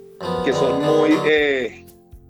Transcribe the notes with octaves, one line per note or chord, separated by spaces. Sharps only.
F#2 F3 B3
F2 D3 G#3 B3
D3 G#3 B3 D4
D3 F#3 A#3 D4 D#5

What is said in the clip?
que son muy, eh,